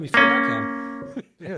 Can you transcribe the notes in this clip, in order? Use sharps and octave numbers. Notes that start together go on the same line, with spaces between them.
A#3 C#4